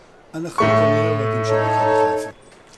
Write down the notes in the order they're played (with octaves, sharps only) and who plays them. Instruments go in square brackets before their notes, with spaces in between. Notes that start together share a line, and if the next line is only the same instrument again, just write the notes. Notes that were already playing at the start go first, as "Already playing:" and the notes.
[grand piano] A2 A3 C#6
[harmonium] D#4 A4 C#5